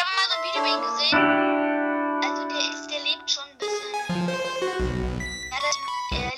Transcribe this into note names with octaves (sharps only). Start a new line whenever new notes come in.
A#4
E5 C6
D4 E4 A4 C#5
A#3
D4 E4 F#4 G4
G#4
G#5
F3
C5
C5
F#4
B1
B6
C#6
B5
C2